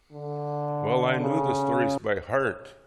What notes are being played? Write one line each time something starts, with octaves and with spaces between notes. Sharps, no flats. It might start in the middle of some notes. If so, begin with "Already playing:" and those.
D3
C#3